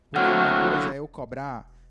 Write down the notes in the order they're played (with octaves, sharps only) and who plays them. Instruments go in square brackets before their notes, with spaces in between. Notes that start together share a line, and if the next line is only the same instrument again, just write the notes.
[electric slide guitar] D3 F#3 A#3 [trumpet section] A3 C4 F#4 [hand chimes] F#5 F6